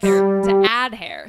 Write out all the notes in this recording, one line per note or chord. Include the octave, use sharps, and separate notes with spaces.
G3
G3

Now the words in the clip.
their to add hair.